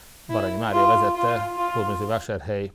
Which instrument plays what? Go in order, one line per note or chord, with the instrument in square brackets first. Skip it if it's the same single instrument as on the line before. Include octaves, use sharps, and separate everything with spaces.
[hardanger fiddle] E4
F4
F4
F4